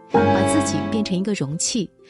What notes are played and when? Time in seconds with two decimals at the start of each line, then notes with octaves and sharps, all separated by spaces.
0.14 G1 G#2 C#4 E4 A#4 C#5 G#5 G6